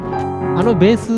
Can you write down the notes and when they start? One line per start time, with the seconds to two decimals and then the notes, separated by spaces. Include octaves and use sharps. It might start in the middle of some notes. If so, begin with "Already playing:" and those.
Already playing: F#2 C#3 F#3
0.12 F#2 G5
0.41 C#3 F#3
0.69 F#2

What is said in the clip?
あのベー